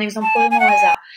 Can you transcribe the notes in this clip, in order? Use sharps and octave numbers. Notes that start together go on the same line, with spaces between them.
A5
G#5
G#5
F#5
G#5